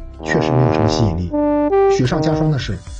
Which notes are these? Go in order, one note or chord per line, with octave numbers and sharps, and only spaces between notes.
D#2
D4
G4
D#3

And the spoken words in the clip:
确实没有什么吸引力。雪上加霜的是，